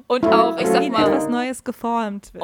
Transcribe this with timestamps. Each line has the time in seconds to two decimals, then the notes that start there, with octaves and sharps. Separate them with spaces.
0.22 F#3 A3 C#4 E4 F4 A4
0.60 F#3 A3 C#4 F4 A4
0.98 D3 G3 A#3 D4 D#4